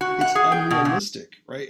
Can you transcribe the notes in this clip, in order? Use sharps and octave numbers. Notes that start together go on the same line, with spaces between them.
F#4
F#5
G#4
G5
B2
A#2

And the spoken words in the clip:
it's unrealistic, right?